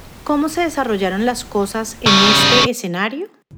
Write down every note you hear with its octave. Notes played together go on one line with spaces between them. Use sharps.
C#3 G3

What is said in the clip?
cómo se desarrollaron las cosas en este escenario?